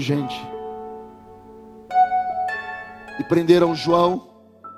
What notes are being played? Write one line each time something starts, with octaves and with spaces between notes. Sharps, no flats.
B3 F#4 A4
F#5
A3 C#4 G#4 A5
G#5
F#5
D5
E5